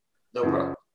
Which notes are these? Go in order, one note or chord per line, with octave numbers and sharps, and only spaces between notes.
F#2 C#3 F3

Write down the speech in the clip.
No problem.